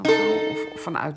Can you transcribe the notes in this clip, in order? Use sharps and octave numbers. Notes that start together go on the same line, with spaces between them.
D#4 A4